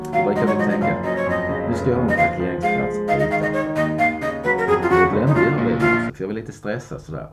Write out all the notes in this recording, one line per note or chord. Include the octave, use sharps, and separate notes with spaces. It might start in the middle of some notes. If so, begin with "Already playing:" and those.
Already playing: D#2 F#3
F#3 F5
G#2 D#5
C#5
F3 D#5
D#5
F#1 F5
F#2 D#5
C#5
F2 D#5
C#3
F1
D#2
D#5
F3 F5
F3
G#3 F5
G#3
D#4 F5
D#5
D#3 F5
D#5
D#4 C#5
D#2 D#5
D#2 F5
C#3 D#5
F#3 B4
A#4
F2 G#4
F4
C#3 F#4
F#1
D#4
B1 F4
A#2
A#1 F4